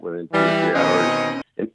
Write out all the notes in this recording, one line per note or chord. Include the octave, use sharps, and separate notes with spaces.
E3 G3
B2 D#3 C4 C#4 D#5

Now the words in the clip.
within two or three hours in